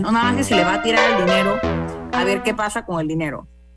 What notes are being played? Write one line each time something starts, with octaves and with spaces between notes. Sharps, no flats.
G2
D#4 F5
B4 C#5 D5 G5 D6
C5 E5
E2
B3